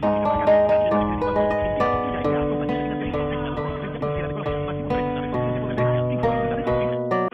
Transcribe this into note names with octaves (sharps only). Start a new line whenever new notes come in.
G#2 D#4
D4
G#3 D#4
D#4
G#2 D5
B4
G#3
D#5
B3 D5
D3
B3
D3
D3 B4
D3
D3
B3
B2
B2
A#3 A#4
B2 B4
F#3 D5